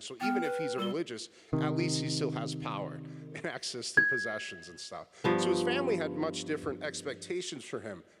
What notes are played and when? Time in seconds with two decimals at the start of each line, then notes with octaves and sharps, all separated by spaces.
0.21 B3 G5 F6
0.43 B4
0.78 G3 A#4 E6 G7
1.53 C3 D#3
3.97 G#6
5.24 G2 F3 B3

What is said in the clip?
So even if he's a religious, at least he still has power and access to possessions and stuff. So his family had much different expectations for him,